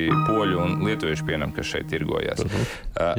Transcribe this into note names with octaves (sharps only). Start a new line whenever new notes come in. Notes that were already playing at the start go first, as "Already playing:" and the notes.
D#3 D#6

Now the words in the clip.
poļu un lietuviešu pienam, kas šeit tirgojas. Uh -huh.